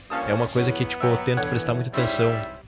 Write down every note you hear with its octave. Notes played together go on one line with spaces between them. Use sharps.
G2 F3 A#3 C#4 F5 A5 D#6
E2 F#3 B3 C#4
F#3 E5 G5
D3 E3 C#5 F#5
E2 G#2 G3 C4 C#4 E4 E5